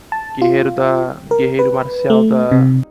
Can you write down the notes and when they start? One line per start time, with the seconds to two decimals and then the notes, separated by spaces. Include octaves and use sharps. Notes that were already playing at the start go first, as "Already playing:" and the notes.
0.12 A5
0.42 F4
1.31 A#4
1.59 B4
2.10 A3
2.51 C3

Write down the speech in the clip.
guerreiro da. guerreiro marcial da.